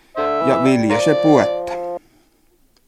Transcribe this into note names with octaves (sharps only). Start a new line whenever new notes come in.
D3 C5 E5
E3
G3
F3 F4 A#4 D5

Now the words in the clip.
ja vilja se puetta.